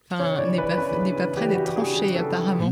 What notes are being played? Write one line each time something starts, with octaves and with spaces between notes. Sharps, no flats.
C#3 C#5
E3 D5
E3 B4
C#3 B4
C#3
E3
E3 G4
E3 F#4
G4
C#3 G#4
E3
C#3 A4
E3